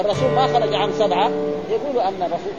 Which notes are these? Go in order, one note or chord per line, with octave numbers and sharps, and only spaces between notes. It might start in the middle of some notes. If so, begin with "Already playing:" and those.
F#2 D3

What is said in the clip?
الرسول ما خرج عام سبعة يقولوا أن الرسول